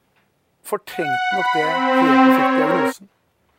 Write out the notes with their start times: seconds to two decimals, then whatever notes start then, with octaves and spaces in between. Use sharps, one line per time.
0.87 F#5
1.29 B5
1.60 C4
2.23 C#5
2.53 A#4